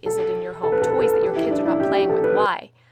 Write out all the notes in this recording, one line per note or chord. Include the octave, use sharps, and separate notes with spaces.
A4
A4
B4
A4
B4
A4
G4
E4
D4
E4
G4
G4
A4
B4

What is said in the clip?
is it in your home? Toys that your kids are not playing with. Why?